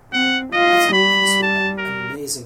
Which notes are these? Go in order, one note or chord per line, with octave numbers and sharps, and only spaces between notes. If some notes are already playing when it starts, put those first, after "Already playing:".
C4 F#5
F4 D#5
G3 B5
A5
A#4